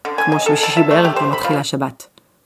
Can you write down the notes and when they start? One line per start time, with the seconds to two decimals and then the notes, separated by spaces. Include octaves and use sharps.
0.05 D3
0.18 G#5
0.32 D#5
0.46 A4
0.63 A5
0.77 E5
0.91 A3
1.05 G4
1.16 C5
1.33 B5
1.44 F3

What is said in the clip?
כמו שבשישי בערב כבר מתחילה שבת.